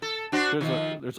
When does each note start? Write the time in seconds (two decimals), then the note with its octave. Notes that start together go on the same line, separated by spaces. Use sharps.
0.02 A4
0.32 D4 F#4 C5
0.61 D#3 F3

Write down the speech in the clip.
There's, a, there's